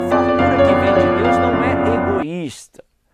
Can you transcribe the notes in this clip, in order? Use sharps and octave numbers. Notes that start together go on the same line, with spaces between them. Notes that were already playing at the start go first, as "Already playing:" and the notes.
Already playing: F#1 F2 F3 B3 C#5 F5
F2 D5
D5
F#1 F5
C#5
B3 D5
D5
F3 C#5
F2 F5
F#1
B3